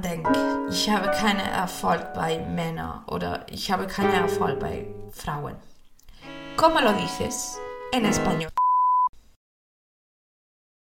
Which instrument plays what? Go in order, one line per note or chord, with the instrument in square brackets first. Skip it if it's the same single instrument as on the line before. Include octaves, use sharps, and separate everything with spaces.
[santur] G#3 D#4 A#4 [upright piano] C#4 B5
[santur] D5 F#5
[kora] G#2 G3 G4 G5
[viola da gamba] D#3 C#4 E4
[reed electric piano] F#5 B5
[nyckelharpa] G#4 B4
[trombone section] G#2 D#3 [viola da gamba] G#3 D#4 [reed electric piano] B3 [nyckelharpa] F4 E5